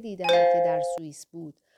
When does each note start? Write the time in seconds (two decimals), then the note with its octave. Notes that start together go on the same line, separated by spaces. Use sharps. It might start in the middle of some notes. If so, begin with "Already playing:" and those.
0.24 G#5
0.29 C5
0.33 F5